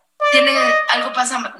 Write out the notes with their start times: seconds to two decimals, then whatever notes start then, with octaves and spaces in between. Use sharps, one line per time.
0.20 D5
0.55 D#5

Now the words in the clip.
¿Tiene algo pasa?